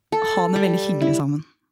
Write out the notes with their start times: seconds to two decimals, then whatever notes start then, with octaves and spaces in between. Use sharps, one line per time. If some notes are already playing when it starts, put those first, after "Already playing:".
0.12 A4
0.56 G3
1.02 E4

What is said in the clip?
ha det veldig hyggelig sammen.